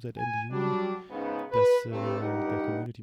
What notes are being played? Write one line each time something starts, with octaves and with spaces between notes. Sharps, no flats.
G#5
F#3 G3 D4
G#2 C#3 B3
B4
G2 C3 A3
C#2 G2 D#4 G4 A#4 F#5